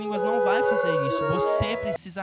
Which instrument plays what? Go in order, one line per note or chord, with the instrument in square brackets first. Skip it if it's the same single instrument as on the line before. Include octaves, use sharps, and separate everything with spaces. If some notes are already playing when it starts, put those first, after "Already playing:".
Already playing: [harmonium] G#4
[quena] C#5
B4
[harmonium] C#5
[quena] E4
A#4
[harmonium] G#4
[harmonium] A#4 [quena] D#5
[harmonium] B4 [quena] E5